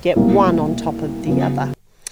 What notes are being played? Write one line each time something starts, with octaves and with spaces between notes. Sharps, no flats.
C2 B2 G3 A#3
C#3 F#3 B3